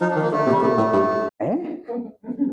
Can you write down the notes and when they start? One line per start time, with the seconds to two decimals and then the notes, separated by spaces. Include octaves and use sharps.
0.01 F3 D#4
0.11 D4
0.16 D#3
0.22 A#3
0.32 D3 A3
0.46 C3
0.52 G3
0.62 A#2 A3
0.78 A2
0.93 G2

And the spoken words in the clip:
y tú, ¿eh?